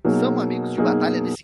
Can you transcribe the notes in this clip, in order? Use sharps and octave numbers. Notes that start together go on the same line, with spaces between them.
B2 F#3 A#3 D#4 G#4
B2 F#3 A#3 D#4 G#4